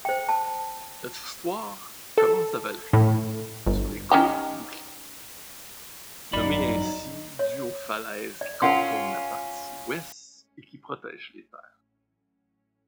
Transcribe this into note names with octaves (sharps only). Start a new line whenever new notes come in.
C5 G5
A5
A4
A2
G1
C#4 D#4 G4
G#1 F#2 D#4 D5 B5
C#5
D5
C#4 F4 A#4 F#5 C6